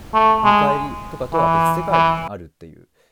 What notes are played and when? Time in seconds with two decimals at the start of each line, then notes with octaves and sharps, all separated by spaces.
0.14 A3
0.44 G#3
1.33 E3
1.91 E3